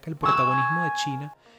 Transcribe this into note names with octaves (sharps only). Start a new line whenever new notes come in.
G#5 C#6 E6 F#6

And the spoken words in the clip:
que el protagonismo de China